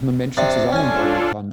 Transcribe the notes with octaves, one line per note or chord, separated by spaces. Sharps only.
C3 D4
C#4 D4 F4 A4 G#5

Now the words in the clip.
man Menschen zusammenbringen kann.